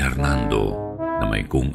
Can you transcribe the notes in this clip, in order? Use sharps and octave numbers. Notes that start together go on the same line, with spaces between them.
D3
G#2
E4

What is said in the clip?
Hernando na may kung